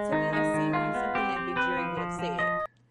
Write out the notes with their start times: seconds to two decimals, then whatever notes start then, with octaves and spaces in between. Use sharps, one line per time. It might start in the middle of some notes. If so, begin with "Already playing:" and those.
Already playing: G#3
0.12 D#3 D#4
0.33 G#3 D#4
0.54 D#3
0.73 G#3 F4
0.94 B3
1.15 C4 G4
1.36 C4
1.56 C4 B4
1.77 F3
1.97 F3
2.19 F3
2.39 F3 D#5